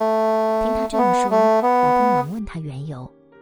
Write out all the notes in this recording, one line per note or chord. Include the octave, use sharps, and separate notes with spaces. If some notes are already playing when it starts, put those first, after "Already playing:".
Already playing: A3
A3
B3
A3
B3